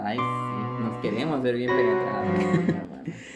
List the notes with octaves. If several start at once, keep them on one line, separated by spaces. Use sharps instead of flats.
B2 C6 D6
C3 F#4 C#5 B5 A#6
G2 F3